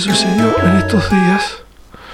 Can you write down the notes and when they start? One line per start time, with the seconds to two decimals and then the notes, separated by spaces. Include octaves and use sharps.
0.08 G#3 A3 C4 G4 G#5
0.38 A2 D#4 E4 A4
0.57 F#2 C#5
1.10 G4 G#4 G#5